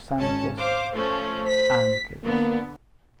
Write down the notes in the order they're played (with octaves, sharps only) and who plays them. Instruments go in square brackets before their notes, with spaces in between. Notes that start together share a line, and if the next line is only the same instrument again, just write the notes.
[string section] G#1 C#4 A5
C5 F5 D6
F3 A3 C#4
[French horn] C5 [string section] B6
[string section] D3 B3 [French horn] A#3